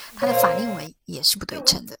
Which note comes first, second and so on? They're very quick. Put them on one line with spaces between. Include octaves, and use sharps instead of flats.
C#4 C4 A#3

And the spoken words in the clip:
它的法令纹也是不对称的。